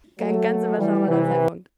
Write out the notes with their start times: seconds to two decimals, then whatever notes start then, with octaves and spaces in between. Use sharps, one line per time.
0.20 F#3 A3
0.79 E3 G3
1.07 C3 E3